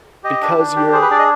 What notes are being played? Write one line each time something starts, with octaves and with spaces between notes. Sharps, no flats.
G4 D#5
D4
D4
G4
G#4 C5
B4
D4 D5
D#5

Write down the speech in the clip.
because your